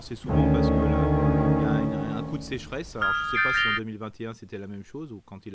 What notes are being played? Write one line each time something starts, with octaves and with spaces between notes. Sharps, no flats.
D2 D#3 C#4
D#6 F6 G#6
G6 A6 C7 D7
G6 A6 A#6 D7 F7 G7